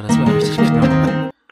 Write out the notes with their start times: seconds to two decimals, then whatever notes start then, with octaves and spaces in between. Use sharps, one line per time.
0.09 D#3 A#3
0.26 D#3 G#3
0.42 D#3
0.58 D#3 A#3
0.74 D#2
0.82 C4
0.90 D#3
1.07 D#3 C4